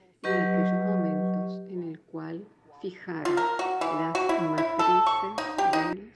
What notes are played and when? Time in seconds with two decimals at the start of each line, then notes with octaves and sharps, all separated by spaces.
0.24 F#3 G4 B4 D#5 C#6
3.25 F4
3.37 A#4
3.59 F#4
3.81 E3
4.15 F#4
4.29 E4
4.58 E4
4.79 A4
5.06 C#6
5.38 D#4
5.58 G4
5.73 D#4